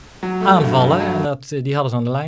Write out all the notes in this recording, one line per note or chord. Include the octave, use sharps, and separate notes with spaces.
F#3
A3
G2
G2
F#3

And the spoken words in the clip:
aanvallen. En dat, die hadden ze aan de lijn.